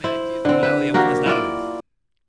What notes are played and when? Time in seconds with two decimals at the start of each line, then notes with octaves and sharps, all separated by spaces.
0.04 E4 C5
0.45 D3 C4
0.63 B4
0.94 A#3 F#4 G4 A#4
1.26 E4 F4 D5